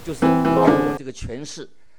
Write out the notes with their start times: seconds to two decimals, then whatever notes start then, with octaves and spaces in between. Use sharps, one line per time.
0.22 E3 C4
0.45 E3
0.56 G#4 C5
0.67 D3